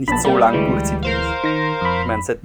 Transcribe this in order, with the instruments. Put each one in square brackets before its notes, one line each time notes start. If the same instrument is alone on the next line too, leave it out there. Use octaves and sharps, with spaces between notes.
[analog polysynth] B1 [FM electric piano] A5 B5
[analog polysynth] G3 [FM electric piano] A#3
[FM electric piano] D2 E3 G#3
[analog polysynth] A#4 C5 F5
[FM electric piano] D#3 A#6
F2 B5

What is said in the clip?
nicht so lang durchzieht wie ich. Ich meine, seit,